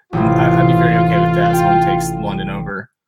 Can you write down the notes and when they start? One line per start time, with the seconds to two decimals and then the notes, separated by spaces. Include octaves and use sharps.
0.13 A1 C3 E3 F4
1.53 G5